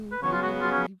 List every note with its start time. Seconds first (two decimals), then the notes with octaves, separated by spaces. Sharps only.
0.11 B4
0.22 C#3 F#3 B3 C#5
0.32 F4
0.42 F#4
0.61 F4
0.71 C#4